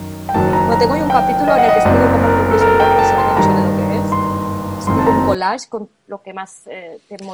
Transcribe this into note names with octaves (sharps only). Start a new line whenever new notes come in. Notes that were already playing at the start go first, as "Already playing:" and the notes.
Already playing: F#2 D#3
G5
F#1 F#2 D#3 F#3 A5
A#5
A#5
G5
D#5
F#5
D#5
F#1 F#2 F#3 C4 D5
A#4
A4
A#4
G5
A5
C6
G2 D#3 G3 A#5
C6
F#1 F#2 D#3 F#3 C4 C6
A5
A#5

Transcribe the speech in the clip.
bueno, tengo un capítulo en el que explico cómo hacer un Vision Board por si alguien no sabe lo que es es tipo un collage con lo que más eh, te